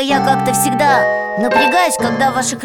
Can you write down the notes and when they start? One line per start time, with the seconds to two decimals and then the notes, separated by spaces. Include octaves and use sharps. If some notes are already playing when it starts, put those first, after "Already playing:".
0.10 C2 C#4 G4 A4 F5 F#5
0.87 G#3 F#4 B4 D#5 A#6
1.51 C5 A5
1.99 F#2 A#2 D3 A#3 C6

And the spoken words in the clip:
я как-то всегда напрягаюсь, когда в ваших